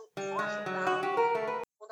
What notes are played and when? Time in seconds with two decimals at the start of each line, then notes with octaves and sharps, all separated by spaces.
0.17 G3
0.39 G#3
0.66 F#3
0.87 F#4
1.03 G4
1.17 A#4
1.35 A3
1.47 B4